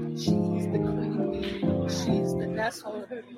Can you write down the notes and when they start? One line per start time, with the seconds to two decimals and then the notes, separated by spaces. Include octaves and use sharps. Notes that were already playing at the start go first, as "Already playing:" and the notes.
Already playing: D#3 A#3 F4
0.26 G#2 F3 G#3
0.72 D#3 G#3 D#4 G4
1.17 G3 D4 F4
1.62 G2 D3 F3 C4
2.07 C3 F3 C4 D#4 G4